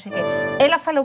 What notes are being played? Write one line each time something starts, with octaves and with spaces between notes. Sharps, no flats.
G1 A2 D5